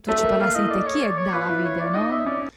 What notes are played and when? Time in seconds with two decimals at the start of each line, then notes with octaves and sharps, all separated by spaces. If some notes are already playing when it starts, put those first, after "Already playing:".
0.08 A3 E5
0.24 A#3
0.40 A#3 F5
0.55 E4 D#5
0.71 D5
0.87 C#5
1.02 D5
1.18 C#5
1.33 F4 B4
1.49 E4
1.65 C#5
1.80 D5
1.95 D#4 D#5
2.11 E5
2.26 C#4 D5